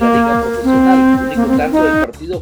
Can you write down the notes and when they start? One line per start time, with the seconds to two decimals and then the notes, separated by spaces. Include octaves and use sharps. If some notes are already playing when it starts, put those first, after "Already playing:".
Already playing: A#3
0.64 C4
1.35 A#3
1.48 C4
1.72 D#4